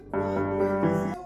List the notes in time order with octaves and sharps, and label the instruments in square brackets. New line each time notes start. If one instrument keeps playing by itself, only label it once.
[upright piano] G2
G2
G3
E3